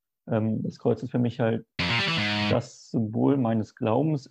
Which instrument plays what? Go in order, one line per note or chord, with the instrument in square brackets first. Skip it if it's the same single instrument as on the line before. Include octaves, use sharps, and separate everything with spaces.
[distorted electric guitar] F2
A#2
G3
E3
G#2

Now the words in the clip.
Ähm, das Kreuz ist für mich halt das Symbol meines Glaubens.